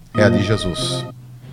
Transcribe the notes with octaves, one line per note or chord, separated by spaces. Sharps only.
A#2 F3 D#5
C3 F3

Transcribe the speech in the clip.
é a de Jesus.